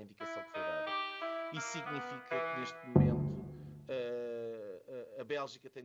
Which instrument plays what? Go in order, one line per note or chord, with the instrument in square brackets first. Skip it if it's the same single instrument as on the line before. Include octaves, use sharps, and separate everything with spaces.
[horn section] E4
D#4
G4
E4
A#3
B3
E3
[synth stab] G1 D2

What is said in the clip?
indicação que foi dada. Isso significa que neste momento a Bélgica tem